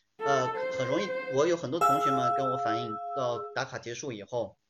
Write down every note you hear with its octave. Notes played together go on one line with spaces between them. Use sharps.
A4
C5
G#4 F5 E6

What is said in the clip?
呃，很容易，我有很多同学们跟我反映，到打卡结束以后。